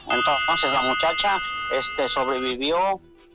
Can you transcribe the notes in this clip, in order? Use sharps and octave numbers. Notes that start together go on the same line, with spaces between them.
D#6 F#6 C7 E7 G7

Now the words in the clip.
Entonces la muchacha este, sobrevivió,